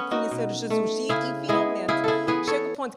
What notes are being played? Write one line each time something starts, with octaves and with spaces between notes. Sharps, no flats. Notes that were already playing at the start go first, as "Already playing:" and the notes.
Already playing: B3 C#4
D#4 F#4
B2
A3
C#3 E4 G#4
G#3 B3 E4 G#4
C#3 E4 G#4
E4 G#4 A4
E3 B3 G#4 B4
A4 C#5